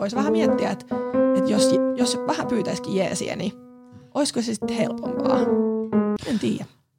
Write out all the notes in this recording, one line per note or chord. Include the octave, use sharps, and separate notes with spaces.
G#3
A3
C4
B3
B3
C4
C4
B3
B3
A#3
B3
C#4
C4
B3
A#3
A3
G#3